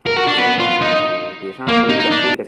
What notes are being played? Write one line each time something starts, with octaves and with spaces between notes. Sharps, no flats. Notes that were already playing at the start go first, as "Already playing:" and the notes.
A#4
F#4
D4
B3
F4
D#4
A#3
D#4
D#4
D4